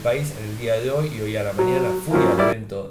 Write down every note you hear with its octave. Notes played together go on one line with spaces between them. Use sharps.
F#3
F#2 F3 A#3
G3 E4 D5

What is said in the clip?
país en el día de hoy y hoy a la mañana fui al evento